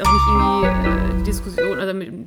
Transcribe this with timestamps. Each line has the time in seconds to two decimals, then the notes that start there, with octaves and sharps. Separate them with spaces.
0.05 C#2 A#5 D6
0.35 C4 D#4
0.63 D#1 G#1 F#3 B4 C#5
0.84 E4 G4 B4
1.58 B4